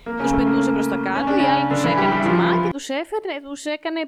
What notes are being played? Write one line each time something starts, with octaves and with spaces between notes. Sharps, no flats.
A#3
C#3 C#4
A3
A#3
C#4
D4
C#3 C#4
D3 D4
E3 E4
G3 G4
G3 G4
E4
F3 F4
E3 E4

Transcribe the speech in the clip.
τους πετούσε προς τα κάτω, οι άλλοι τους έκανε κοιμά και τους, έφερε, τους έκανε